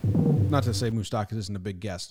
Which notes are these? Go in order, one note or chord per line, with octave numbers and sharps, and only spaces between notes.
G2
D#3
D3
G2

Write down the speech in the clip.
not to say Moustakas isn't a big guest.